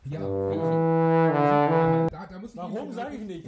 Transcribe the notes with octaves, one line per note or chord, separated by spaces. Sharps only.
G2
E3
D3
E3